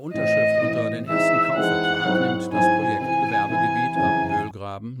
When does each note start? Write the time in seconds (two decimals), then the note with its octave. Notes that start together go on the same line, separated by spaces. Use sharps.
0.14 A2 E3 C4 D#5
0.62 A2 E3 C4
1.09 E3 G#3 C4 D#4 E5
1.56 E3 G#3 C4 D#4 F#5
2.04 G#2 F#3 C4 E4 C5
2.52 G#2 F#3 C4 E4 C5 G#5
3.00 C3 E3 C4 E4 G#5
3.47 C3 E3 C4 E4 G#5
3.95 F#2 C#3 E3 C4 G#5